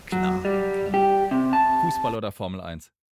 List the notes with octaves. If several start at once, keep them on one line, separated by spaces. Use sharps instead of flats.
F#3
G3
G4
C3
A5